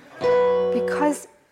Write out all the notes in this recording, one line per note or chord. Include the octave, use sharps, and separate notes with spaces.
F#2 F#3 B4 C#5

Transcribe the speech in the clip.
because